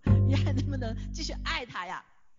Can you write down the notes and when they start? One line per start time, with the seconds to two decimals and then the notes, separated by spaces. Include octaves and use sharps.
0.07 G1 F4